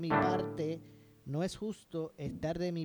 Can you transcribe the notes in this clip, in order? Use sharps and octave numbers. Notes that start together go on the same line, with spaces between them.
A2 D3 G3 A3 A#3 D4